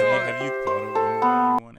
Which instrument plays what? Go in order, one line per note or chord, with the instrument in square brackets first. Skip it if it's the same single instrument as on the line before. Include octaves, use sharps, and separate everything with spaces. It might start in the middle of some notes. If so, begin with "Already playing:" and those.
Already playing: [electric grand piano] C5
[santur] E5
G4
C5
A4
B3